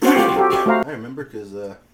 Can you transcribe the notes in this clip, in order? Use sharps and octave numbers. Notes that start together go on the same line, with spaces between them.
F#4 C5 F#5
C4 F4 G4
F#4 G4 A4
G4
A3 F#4 C5 F5 A#5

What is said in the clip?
I remember because uh,